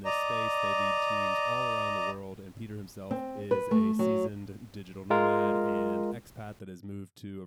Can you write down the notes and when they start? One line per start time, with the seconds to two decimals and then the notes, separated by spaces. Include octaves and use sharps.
0.05 D5 D#5 A#5
3.11 C4
3.51 B4
3.71 A3
3.99 F#3
5.10 G#3 F4 A#4